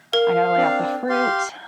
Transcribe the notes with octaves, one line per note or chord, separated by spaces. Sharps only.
A#4 F5
C4 D4
G4 F5 C6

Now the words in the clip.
I got to lay off the fruit.